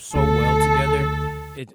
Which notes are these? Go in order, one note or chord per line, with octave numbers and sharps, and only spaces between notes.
D2 A4